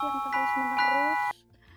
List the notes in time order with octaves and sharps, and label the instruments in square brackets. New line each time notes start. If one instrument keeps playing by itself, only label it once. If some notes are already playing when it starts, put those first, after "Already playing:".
Already playing: [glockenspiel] G#5 C#6 E6
G#5 B5 F#6 B6
G#5 B5 F#6 B6